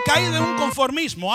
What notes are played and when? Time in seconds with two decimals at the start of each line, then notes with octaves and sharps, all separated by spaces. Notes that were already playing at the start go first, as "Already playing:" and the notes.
Already playing: B4
0.15 A#2
0.40 A#3 C5